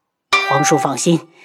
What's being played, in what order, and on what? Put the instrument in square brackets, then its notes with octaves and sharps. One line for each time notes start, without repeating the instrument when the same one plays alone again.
[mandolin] G4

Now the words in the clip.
：“皇叔放心，